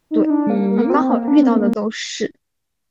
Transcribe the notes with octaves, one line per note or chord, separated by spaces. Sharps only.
D#4
D#4
D4
A#3
A#3
C4
A#3
D4
C4
A#3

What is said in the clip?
对，嗯，刚好遇到的都是。